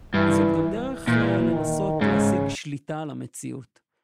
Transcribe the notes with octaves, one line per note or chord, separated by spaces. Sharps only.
G2 E3
A#2 E3
D#3
G#2 C#3